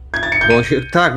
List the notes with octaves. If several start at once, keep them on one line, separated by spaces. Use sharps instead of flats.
G#6
A6
C#7
G6
D#7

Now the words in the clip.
Bo on się, tak,